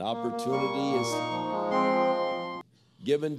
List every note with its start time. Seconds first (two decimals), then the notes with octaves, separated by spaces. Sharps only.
0.12 A#3
0.31 A#3
0.51 G3 C#6
0.72 A#3
0.91 A#2
1.11 D#4
1.31 F3
1.51 G#3
1.71 C4 C6
1.92 F3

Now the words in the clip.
opportunity is given